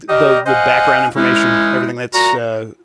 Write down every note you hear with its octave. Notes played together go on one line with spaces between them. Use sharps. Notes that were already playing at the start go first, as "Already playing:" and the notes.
G3 G4 A#4 D#5
C5 D#5 F5 F#5 G#5
E3 G#3 C#4 D#4 E4
A#2 F#4 A#5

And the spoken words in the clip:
the the background information, everything that's uh,